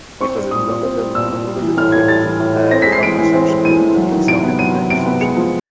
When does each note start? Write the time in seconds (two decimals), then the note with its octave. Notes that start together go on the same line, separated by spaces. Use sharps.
0.20 C4 C#6
0.37 G3
0.51 A#2 D#6
0.68 A#2
0.83 C4
0.98 G3
1.15 A#2 E6
1.30 A#2
1.46 G3
1.61 E3
1.77 A2 F6
1.92 A2 G#6
2.08 G3 A6
2.24 E3
2.40 A2
2.56 A2
2.71 C4 A#6
2.82 B6
2.87 G#3
2.92 C7
3.02 E3 D7
3.18 E3
3.34 C4
3.50 G#3
3.65 E3 D#7
3.81 E3
3.96 F#3
4.12 D#3
4.27 C3 D7
4.44 B3
4.59 F#3 D#7
4.75 D#3
4.90 C3 D7
5.06 B3
5.21 G#3 C#7
5.37 F3